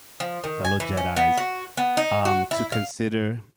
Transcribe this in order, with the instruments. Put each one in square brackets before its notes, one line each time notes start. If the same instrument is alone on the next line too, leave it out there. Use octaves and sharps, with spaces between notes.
[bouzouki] F3
D#3
G#5
E3
C#4
B3
F#4
B3
D#4
F#4
E4
F5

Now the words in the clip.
fellow Jedi's, um, to consider